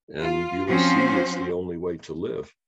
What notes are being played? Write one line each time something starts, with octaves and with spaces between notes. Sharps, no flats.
F4
F3 C4 C#4 F#4 C5